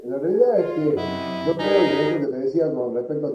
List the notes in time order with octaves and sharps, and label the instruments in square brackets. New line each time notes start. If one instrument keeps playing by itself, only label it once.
[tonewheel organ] G#4
[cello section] F4
[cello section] F#2 C3 [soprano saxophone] E4 [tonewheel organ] D#5 F#5
[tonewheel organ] G3 D4 G#5 [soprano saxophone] D#4 [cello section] G#4 A#4 B4
[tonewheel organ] F#4 G4 D#5